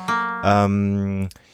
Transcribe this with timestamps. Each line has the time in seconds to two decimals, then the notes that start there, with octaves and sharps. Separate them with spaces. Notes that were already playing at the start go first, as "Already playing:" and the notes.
Already playing: F#3
0.08 A#3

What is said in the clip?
Ähm,